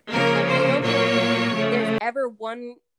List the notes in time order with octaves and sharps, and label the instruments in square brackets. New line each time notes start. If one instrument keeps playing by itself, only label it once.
[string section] C#3 F3 A#3 A#4
C5
A#2 F#3 A#3 C#5
C#3 F3 A3